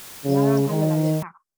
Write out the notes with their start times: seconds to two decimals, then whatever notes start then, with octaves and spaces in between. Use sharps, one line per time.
0.24 C#3
0.69 D#3